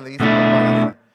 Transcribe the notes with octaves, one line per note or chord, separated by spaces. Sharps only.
B2 A3 D4 E4